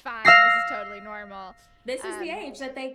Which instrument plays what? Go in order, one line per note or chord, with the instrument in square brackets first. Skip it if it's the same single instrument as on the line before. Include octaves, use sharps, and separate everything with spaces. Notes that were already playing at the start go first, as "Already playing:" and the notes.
[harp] F5 E6 A#6 C7